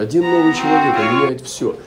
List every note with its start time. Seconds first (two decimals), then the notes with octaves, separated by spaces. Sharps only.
0.21 B3 A#5
0.56 C4 F#4
0.94 F4 C#5